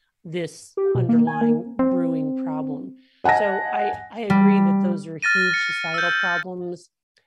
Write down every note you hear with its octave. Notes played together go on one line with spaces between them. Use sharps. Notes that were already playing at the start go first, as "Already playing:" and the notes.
G4
B2
A#3
G#5
A#3
C4
D#5 F#5 G#5 A5 A#6
G3
F6 A6 A#6 D#7
C#7
E6 G6